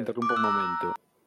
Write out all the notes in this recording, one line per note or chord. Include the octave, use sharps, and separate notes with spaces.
D6
F#6
E6
A#5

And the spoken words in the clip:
interrumpa un momento.